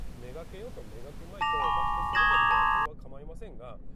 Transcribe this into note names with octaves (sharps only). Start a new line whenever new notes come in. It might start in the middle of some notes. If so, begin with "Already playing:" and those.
A5 D6 A#6 F7
G#5 B5 C#6
C#6 D#6 G#6 A#6 E7 F#7
A#5 D6 D#6 F7
A5 C6